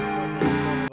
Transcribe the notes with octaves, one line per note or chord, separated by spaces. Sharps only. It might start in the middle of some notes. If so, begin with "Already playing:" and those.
Already playing: D#2 D#3 G#3 G5
F2 D3 G#3